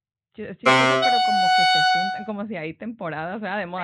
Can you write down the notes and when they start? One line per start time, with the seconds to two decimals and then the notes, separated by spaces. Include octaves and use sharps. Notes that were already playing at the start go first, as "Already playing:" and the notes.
0.66 C3
1.03 F#5